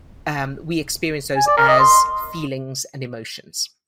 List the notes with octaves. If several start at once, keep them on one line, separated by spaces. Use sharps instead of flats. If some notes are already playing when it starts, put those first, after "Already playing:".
G#5
D5
A#4
D#5
C6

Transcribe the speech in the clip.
um, we experience those as feelings and emotions.